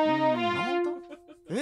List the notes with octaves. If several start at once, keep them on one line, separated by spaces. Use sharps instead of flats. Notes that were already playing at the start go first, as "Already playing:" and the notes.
Already playing: D#4
F4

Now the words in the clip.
うん。生歌？え？